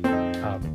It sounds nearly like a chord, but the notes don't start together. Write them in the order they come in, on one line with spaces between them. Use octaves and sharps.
C4 A4 D#4